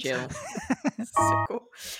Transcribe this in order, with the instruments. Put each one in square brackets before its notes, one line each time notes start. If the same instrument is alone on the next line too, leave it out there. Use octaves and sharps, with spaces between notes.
[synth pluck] G#2 E4 A#5 [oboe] D#5 [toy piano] E5 G#5 C#6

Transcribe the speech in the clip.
chill. Sukkel.